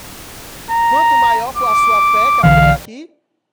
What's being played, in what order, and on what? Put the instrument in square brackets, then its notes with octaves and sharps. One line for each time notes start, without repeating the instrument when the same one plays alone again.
[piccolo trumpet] A#5
D6
[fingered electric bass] B1 D3 E3 [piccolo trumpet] F5